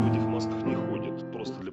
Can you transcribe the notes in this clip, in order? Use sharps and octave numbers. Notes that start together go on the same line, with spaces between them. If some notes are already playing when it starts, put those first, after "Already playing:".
Already playing: F2 A2 D#3 A#3
C3 F3 C4
C3